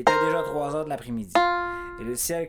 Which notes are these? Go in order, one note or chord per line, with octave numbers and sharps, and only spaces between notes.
A#4 C5
F4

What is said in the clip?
était déjà trois heures de l'après-midi et le ciel